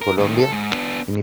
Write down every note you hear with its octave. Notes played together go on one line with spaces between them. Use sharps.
A#4
A2 D#3
A4
G#2
B3 D4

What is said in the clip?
Colombia y mi